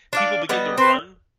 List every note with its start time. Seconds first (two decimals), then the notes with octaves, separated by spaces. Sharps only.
0.13 D4 D5 F5
0.49 G3 B3 D#5
0.78 C4 B4 C5 C6